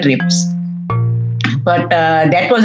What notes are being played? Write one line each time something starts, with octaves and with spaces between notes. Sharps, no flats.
F3
A#2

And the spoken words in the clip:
trips but uh, that was